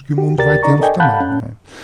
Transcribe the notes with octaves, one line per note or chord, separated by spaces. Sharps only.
F#4 G4
D2 G4 A#4 D5 A6
D4 D#4 D5 A#5 C#6
A4 A#4 D5 D#5 G5 G#5
F5 F#5 A5 B5 F#6 G6
C#4